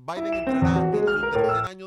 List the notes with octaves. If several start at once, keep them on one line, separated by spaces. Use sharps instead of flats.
E4
E7
C4
E2
F#4
G#3
F6
A#4
A2
E6